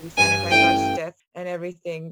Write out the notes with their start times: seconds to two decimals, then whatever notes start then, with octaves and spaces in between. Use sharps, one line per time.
0.17 G2 G#5
0.50 E3 A3 C#4 G5